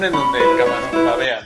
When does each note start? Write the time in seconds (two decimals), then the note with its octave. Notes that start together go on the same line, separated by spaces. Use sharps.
0.13 C#4 B5
0.40 E4 B4
0.66 C#4 C#5
0.93 E4 B4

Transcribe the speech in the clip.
¿no? en donde el camarón babea,